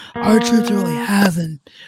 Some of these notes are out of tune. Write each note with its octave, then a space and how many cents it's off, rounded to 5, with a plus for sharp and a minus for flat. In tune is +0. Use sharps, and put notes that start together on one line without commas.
A#3 +30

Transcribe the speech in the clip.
R-Truth really hasn't